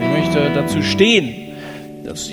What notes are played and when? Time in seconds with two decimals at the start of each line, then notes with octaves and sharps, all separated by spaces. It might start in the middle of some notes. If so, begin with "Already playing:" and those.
Already playing: F#3 E4
0.18 E2
0.44 B3
0.70 G2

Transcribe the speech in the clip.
Ich möchte dazu stehen, dass